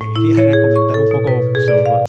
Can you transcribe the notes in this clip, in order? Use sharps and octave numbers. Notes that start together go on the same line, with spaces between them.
A2
E4
C#5
G#4
C#6
A4
B2
B4
G#4
D5
F5